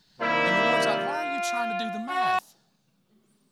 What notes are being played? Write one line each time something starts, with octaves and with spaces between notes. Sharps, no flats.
C3 D#3 G3 A#3 E4
F4
F#4